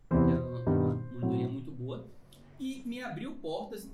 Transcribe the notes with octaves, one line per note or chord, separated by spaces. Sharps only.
E2 C3 E3 C5
G2 D#3 G3 B3 D#4
A2 F#3 C4